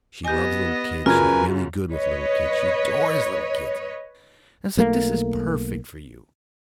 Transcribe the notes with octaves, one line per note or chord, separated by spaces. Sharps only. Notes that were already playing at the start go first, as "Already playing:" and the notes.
B3 G4 D#5 G#5
F#2 C#3 F4 G#4 A#4 B4 G#5
B4 C#5 D#5
B1 A3 A#3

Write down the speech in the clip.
She loves little kids. She's really good with little kids. She adores little kids. And it's like, this is perfect for you.